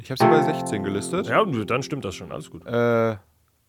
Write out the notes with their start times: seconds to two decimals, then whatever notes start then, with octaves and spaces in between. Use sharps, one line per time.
0.20 C3 F3 A3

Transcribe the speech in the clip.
Ich habe sie bei 16 gelistet. Ja, dann stimmt das schon, alles gut. Äh,